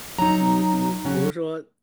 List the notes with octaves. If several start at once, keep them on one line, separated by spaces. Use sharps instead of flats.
F#3 D#4 A#5
C#3 F#3 C#4